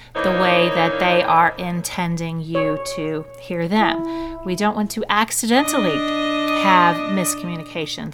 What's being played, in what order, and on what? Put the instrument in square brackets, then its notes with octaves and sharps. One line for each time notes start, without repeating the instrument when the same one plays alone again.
[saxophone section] E3 A#3 D4 D#4 C5 C#5
[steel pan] C#5
[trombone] E4
[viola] D4 D#5